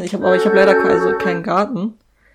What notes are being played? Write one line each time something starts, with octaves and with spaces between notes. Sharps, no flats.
C#4 F#4 A4 G6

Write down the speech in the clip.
Ich habe aber ich habe leider ke also keinen Garten.